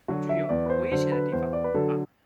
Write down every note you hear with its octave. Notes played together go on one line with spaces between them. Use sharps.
D3 F#3 F#4
E5
E2 D5
B4
C5
D3 F#3 C5
B4
E2 C5
D5
B4
D3 F#3 A4